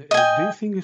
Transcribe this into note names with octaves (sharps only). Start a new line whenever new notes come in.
D#5 G5 G#5